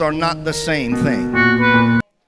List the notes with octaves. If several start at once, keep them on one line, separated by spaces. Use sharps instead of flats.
D#3
A#4
B2
A#2 F#4
B4
A#2